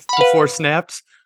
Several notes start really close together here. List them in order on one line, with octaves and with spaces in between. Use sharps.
B5 F#5 F5 B4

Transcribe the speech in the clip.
before snaps